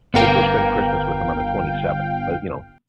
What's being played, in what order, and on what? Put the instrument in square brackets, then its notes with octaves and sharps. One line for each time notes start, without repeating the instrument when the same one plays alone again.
[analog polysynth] G1 F5 G5 [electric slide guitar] B3 A#4